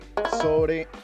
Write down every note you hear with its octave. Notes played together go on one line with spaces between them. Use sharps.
G#3
E4
A#3
E4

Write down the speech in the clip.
sobre